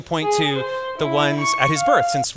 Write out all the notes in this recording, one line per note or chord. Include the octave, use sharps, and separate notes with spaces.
G#4
C5
E4
C#6
F5